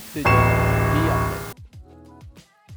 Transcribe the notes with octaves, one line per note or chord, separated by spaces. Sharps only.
D1 A1 C#6 C7 E7